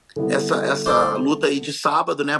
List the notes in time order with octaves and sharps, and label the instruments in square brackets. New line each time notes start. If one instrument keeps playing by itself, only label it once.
[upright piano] D3 G3 B3 E4
[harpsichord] C5 D5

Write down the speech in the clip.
essa essa luta aí de sábado, né?